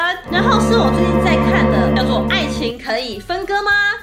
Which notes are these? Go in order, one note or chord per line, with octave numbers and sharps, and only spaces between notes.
D2 A#3 C5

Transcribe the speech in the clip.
然后是我最近在看的，叫做《爱情可以分割吗》。